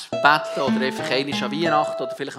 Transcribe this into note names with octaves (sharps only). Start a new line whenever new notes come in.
E5
A3
D#3
G#3
E5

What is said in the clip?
beten oder einfach einmal an Weihnachten oder vielleicht